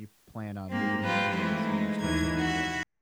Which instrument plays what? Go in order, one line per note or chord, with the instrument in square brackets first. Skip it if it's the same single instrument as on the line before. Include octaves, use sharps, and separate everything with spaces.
[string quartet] G#2 A#3 C4
F3 G3 F4 G4 B4
E3 G#3 A3 C4 E4
G#3 D#4
D#2 D#3 E3 G#6
F#4 E5